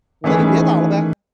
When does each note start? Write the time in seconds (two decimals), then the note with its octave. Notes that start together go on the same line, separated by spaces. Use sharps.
0.23 D#3 E3 A3 C#4 G#4 B4